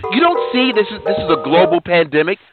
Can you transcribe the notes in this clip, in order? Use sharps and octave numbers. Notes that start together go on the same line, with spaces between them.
G4 A4 F#5 B5
F#4 A#4 B4 D5 G5 B5
G#4 A#5
A#4 C#5 D#5 G5 G#5
E4 A#4 F5 D#6
D#4 G#4 A4 C#5 D#5 A#5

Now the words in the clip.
You don't see this is this is a global pandemic.